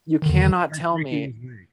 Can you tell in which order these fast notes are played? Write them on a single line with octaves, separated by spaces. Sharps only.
D#3 D3 E2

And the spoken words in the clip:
You cannot Dak tell me.